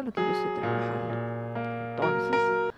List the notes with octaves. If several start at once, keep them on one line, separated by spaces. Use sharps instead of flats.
F#3 G#4
A#2
A#2
A#3
F#3 A#4
A#4
F#3